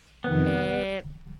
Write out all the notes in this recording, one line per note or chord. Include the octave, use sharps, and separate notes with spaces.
F2 C3 D#3 B3